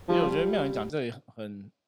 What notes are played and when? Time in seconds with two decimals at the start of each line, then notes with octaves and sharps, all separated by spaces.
0.09 F3 G3
0.25 G3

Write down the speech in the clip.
其实我觉得妙人讲这里很